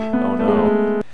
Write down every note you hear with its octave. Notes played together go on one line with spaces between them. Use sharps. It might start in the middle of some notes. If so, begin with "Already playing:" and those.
Already playing: A3
B3
A3
G#3
A3
G#3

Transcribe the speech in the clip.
Oh no.